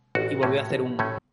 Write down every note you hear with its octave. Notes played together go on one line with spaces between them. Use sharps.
A1 F#4
A2 A3 C#4
A1
A2 A3 C#4